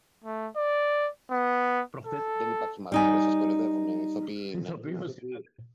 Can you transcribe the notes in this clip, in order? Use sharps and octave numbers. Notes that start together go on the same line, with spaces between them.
A3
D5
B3
A4
G3 D#4 G#5